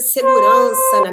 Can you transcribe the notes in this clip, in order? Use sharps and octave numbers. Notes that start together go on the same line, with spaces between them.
C5
C5